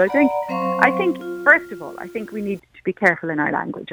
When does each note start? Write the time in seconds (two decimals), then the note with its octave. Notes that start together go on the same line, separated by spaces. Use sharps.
0.07 D5 F#5 A#5 B5
0.48 F#3 C4 C5 F5 C6 C#6
1.21 F4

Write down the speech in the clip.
I think, I think first of all, I think we need to be careful in our language.